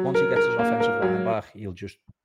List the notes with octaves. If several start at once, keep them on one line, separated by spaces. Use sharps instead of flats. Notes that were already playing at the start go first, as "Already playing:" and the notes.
Already playing: F#3
A#4
A#4
A#3
A#4
F#3